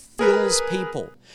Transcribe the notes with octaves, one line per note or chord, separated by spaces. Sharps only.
G#4 A#4 B4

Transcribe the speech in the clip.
fills people.